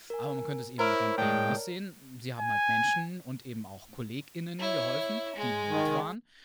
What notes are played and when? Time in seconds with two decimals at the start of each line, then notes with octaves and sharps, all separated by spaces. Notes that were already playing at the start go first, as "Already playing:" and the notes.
0.10 A#4 G#5
0.79 E4 A#4 C5 C#5 C#6
1.18 A2 G#3 C#5 D5 G5 A5
2.40 G#5
4.60 E4 C#5
5.36 G#3
5.68 D#3